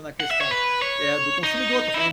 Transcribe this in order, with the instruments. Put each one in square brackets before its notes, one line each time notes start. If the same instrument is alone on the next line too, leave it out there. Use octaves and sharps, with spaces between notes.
[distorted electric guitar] F#5
E5
C#5
B4
C#5
D#4
E4